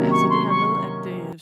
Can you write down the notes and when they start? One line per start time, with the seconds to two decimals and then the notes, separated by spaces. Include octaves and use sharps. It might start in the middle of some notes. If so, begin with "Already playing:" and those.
Already playing: C3 D#3 F#3 A#3 C#4
0.11 C#6
0.30 C6
0.49 C#6